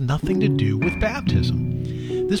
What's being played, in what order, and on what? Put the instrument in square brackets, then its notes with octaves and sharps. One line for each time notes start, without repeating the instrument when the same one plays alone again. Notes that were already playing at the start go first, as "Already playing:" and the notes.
[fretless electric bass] D#3 [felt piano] C#4 F#4
[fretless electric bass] C#3
[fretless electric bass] E2 F#3 [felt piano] D7
[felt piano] B1 [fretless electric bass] F2 D#3 F3
[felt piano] F#4